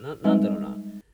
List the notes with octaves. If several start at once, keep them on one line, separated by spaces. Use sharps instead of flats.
G3 G#3 C4 D#4 B4 D#5